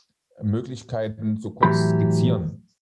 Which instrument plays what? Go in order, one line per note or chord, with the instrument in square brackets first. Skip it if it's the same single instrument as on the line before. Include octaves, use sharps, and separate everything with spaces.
[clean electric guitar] A2 E3 F#3 G4 B5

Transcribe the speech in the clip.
Möglichkeiten so kurz skizzieren.